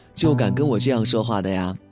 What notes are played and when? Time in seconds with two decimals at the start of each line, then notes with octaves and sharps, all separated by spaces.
0.24 B2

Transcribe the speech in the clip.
就敢跟我这样说话的呀。